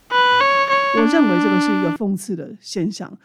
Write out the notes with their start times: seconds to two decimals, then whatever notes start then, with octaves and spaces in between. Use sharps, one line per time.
0.11 B4
0.40 C#5
0.69 C#5
0.98 D4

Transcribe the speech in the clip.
嗯。我认为这个是一个讽刺的现象，